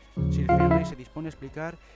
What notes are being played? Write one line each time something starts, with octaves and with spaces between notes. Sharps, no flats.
D#2 C#3 F3
D#2 C#3 F3 F4 F5
F4 F5
E4 E5